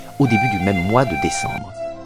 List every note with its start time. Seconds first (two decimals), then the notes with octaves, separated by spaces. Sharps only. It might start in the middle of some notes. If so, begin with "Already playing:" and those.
0.24 G5
0.62 F5
1.05 G5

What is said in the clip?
au début du même mois de décembre.